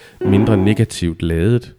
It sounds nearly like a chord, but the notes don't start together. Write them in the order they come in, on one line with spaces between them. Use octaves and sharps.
F#4 C4 E4 G4 C#4